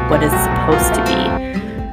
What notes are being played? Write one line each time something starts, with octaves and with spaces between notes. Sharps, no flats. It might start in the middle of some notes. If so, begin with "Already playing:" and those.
Already playing: B2
A3
F#3 F#4
B2
B2 F4
A3
F#3